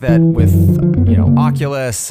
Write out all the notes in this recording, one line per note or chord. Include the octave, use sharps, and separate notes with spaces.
E3
F#2 D#3
E3
D3 F3
F3
F#2 B3
A#3
A3
C#3 A#3